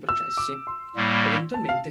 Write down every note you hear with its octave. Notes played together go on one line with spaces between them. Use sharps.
E6
D6
C6
A2 G3 A#3
A5
F5